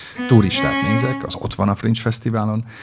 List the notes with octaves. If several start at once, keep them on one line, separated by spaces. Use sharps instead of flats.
B3
C#4